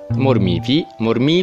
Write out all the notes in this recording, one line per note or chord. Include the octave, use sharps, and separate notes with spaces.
A#2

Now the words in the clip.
mormii fi